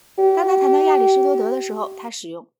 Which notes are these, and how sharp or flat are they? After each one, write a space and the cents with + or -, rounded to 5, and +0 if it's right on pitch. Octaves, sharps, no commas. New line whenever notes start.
G4 -35